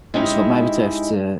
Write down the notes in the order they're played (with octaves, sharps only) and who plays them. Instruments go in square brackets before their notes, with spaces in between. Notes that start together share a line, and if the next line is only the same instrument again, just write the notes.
[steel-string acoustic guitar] G#3 C#4 D#4 E4 G4